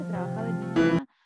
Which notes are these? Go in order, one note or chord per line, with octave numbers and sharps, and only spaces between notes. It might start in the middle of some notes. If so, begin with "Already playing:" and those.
Already playing: F3
C3
F3
A3
E3